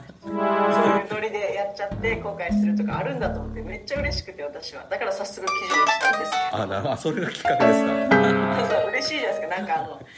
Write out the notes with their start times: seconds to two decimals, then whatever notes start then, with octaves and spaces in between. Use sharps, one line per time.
0.25 G3 G#3 E4
1.91 G1 A2
2.13 E2
2.49 G#3 B3
2.90 D3 E3
3.23 D1
3.96 C2 F#2
5.47 D6
5.70 D4 D5 D#5 B5
5.87 E5 A5
6.01 C5 F#5 G5
6.13 D#5
6.32 F#4 A4
7.45 F5
7.60 A3 C#4 C#5 D5 E5
8.11 G2 C3 G#4 G6 B6
8.70 D#5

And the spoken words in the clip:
そういうノリでやっちゃって後悔するとかあるんだと思ってめっちゃ嬉しくて私は。だから早速記事にしたんですけど。あなるほどあそれがきっかけですか。そう嬉しいじゃないですか。なんかあの